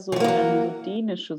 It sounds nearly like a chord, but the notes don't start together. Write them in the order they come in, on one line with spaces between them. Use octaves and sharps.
E3 F#4 A#3 G#3 F#3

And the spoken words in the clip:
so, ähm, so dänische